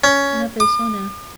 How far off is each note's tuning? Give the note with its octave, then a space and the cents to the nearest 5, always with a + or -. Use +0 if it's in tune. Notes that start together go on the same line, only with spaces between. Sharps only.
C#4 +10
D6 +45